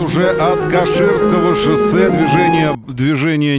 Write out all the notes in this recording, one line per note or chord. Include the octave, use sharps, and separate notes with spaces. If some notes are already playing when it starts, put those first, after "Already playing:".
Already playing: D#3
F3
C5
F#3 A#4
G#4
D#3 F#4
F#4
A#4
G#4
F3 C5
A#4
G#3 G#4
F#3
A#3
G#3
G#3
F#3 A#4
F3 F5
D#3
G#5
C#3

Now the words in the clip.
уже от Каширского шоссе движения, движения